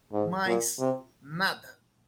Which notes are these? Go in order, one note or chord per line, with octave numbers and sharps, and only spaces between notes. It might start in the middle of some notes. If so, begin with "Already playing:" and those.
G#2
A#2
C3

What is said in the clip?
mais nada.